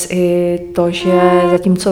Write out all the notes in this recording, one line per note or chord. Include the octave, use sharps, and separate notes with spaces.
F4